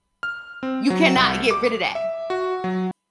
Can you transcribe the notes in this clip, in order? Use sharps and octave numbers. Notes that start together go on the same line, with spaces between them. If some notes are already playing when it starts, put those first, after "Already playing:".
F6
C4
F#3
C2
D6
E5
F#4
F#3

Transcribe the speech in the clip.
You cannot get rid of that.